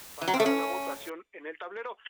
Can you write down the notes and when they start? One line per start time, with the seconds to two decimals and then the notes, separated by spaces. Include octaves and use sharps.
0.22 E3
0.28 F#3
0.34 C4
0.40 A3
0.46 C#4